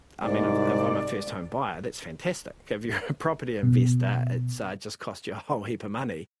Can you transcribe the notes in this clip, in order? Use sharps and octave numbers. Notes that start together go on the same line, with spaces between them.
C2 G#2 D5
B2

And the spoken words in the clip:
I mean, if, if, I'm a first home buyer, that's fantastic. If you're a property investor, it's uh, just cost you a whole heap of money.